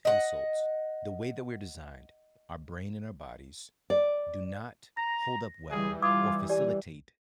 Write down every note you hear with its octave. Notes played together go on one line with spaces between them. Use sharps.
D#5 F#5
D5
A#5 A#6
E3 G3 G#4
F4 D6 D#6 G#6
G4 D5 G#5